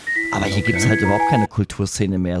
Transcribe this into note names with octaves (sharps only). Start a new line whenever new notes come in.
A#6
E4 B6
B4
B6
E4 C#7
G#6
B4 A#5
G#5